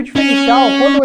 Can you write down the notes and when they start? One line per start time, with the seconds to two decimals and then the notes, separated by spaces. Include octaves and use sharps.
0.16 C#4